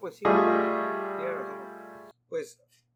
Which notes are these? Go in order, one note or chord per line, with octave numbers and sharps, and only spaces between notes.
G3 A3 F4 G#4 D5 D#5